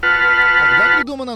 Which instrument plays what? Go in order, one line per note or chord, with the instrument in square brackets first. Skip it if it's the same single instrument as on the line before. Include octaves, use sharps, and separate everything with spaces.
[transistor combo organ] F4 B4 F#5 A5 F6